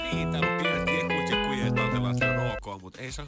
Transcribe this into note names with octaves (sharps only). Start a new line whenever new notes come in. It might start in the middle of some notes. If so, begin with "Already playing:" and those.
Already playing: E4
E2
F3 A4 C5
B4 D5
F2
B4 D5
F2
G#4 B4
G#3 G#4 B4
B2
A4 C5
B2
B2 C5 E5